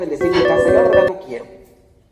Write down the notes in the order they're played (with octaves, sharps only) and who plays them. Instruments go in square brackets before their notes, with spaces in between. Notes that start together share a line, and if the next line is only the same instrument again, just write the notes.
[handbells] F#4 [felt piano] C5
[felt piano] B4
[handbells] D5
[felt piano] B4
[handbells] F#4 [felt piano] C#5
[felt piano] C5
[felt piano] C5 [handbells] D5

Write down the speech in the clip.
bendecir mi casa. Yo la verdad no quiero.